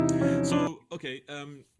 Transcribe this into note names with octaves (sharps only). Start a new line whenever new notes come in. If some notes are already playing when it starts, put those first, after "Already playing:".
Already playing: E2 C3 D#4 E4
F3 C#4
D4